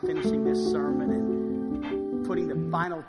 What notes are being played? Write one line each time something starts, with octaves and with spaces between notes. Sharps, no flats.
F#4
A3
F#4
F#4
C4
A3
F#4
C4
D4
G4
B3
G4
E3